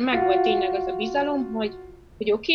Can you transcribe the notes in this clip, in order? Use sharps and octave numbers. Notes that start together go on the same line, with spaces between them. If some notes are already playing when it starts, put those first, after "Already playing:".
F4 F#4